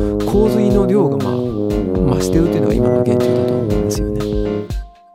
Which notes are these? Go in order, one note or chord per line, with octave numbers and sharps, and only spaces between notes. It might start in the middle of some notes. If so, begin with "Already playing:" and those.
Already playing: G#2
B2
C#3
B2
G#2
F#2
G#2
B2
B2
G#2
G#2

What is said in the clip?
洪水の量がまあ増してるというのが今の現状だと思うんですよね。